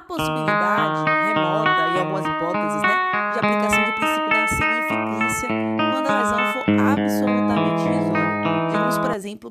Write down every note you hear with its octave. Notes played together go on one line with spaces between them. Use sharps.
D#3
G#3
D#3
D#4
D#3
F#4
D#3
D#4
G#3
F#4
G#3
G#3
A4
D#4
A4
D#4
A2
A4
A2
D#4
G#3
A4
G#2
G#2
G#3
E3
G#2
D#4
E3
G#3